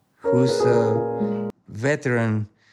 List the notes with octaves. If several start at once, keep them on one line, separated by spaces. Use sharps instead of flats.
C#4 A#4 C#5
A#2 G#4 B4
G#4 B4
A#2 A#4
A#2
G#3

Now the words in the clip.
who's a veteran,